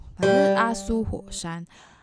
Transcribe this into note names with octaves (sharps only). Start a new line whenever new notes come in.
G3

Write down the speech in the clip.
反正是阿苏火山。